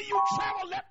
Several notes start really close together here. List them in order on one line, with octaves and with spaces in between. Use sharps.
B5 G5 C#6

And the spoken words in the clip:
you travel, let